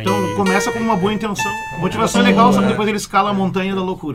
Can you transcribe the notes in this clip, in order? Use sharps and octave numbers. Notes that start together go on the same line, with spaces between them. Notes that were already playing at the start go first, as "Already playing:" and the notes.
B4
A#4
A5
G2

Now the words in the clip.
então E- começa com uma boa intenção. A motivação é legal, só que depois ele escala a montanha da loucura.